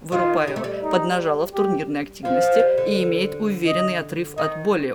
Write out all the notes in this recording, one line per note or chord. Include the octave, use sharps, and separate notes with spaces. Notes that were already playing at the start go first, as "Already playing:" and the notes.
D#3 F4
G3
A3
G3
D#4
G4
F3 F5
F3
G3
D3
D#5
D#3 D#5